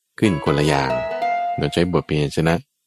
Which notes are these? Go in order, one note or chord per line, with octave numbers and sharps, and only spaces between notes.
E4 C#5
G#3 B4
G#3 A#4
G#3 E5
B3
F5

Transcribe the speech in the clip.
ขึ้นคนละอย่างเราใช้บทเพียนชนะ